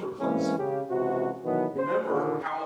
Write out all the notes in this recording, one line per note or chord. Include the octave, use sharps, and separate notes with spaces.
E3 G#3 A#3 C4 C#4
C#3 G4
C#2 C3 E3 F#4
B2 D#3 E3 F#3 B3
C5
D#2 A#2 D3